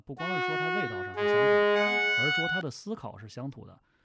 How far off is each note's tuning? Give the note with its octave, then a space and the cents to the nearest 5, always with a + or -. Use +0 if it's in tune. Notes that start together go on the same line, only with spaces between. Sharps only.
F#4 -25
G#3 -10
F#5 -10